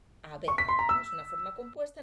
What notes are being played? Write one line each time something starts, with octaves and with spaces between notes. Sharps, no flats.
C#6
B6
C6
A#5
E6